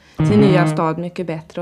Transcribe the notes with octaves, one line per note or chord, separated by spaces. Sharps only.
D#3
A2
C#3
D#3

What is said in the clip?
ja. sin nya stad mycket bättre.